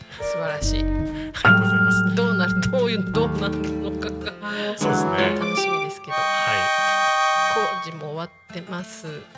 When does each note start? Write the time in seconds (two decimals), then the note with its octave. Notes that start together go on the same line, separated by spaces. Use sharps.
0.18 A#4 D5
0.62 F#1 C#3 D#4
0.99 D3
1.45 A2 F#3 G3 F6
3.13 D#2 A3 F5
4.42 G#3
4.81 D3 E3 F#3 G#3
5.18 G#3 F4 C#5
5.42 D6
5.57 G4
6.09 D#5 G5 C#6